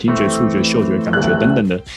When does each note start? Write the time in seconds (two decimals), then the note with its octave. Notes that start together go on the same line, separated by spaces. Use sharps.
0.08 E3 A3 C4
1.13 D2 G3 F#6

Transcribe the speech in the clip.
听觉、触觉、嗅觉、感觉等等的，